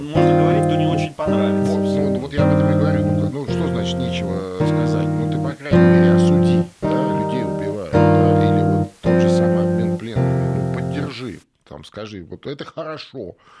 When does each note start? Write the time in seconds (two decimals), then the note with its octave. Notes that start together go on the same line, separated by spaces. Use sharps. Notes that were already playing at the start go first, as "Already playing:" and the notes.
0.15 G2 D#3 C4 F4
1.26 G2 G3 D#4
2.37 G2 D#3 C4
3.48 F2 C3 F3 A#3
4.60 G2 D#3 A#3 F4
5.71 G2 F3 C4
6.82 D#3 G3 D#4
7.93 G2 D#3 A#3 F4
9.04 G2 F3 C4
10.16 F2 C3 F3 A#3